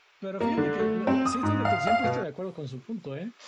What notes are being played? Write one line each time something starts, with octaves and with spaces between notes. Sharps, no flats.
A#3
D3
A3
C4
D#6
G#2
F5
F5
B2